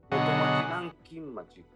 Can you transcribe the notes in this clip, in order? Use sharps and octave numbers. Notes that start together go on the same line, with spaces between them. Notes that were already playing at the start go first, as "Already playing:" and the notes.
B2 D3 F#3 G#4 D#5 F#5